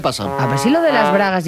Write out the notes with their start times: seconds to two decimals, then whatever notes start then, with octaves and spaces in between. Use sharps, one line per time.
0.23 C#3
0.88 D3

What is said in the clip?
pasa? A ver si lo de las bragas